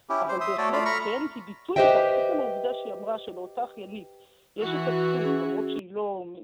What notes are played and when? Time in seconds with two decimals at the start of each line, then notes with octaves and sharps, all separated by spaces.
0.09 C#4 E4 G4
0.29 C5
0.41 E5 C6 D#6
0.58 A3 F#4 A4 C#5 D5
0.73 A3 F4 D5 F5 B5
0.85 A#5 B5 C#6 F6
1.76 G4 B4 C5 D#5 E5 G5
4.59 E3 F#4
5.21 C#4 G#4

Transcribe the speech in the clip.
אבל בהחלט כן, היא ביטוי לכך. עצם העובדה שהיא אמרה שלאותה אחיינית יש את הזכות, למרות שהיא לא,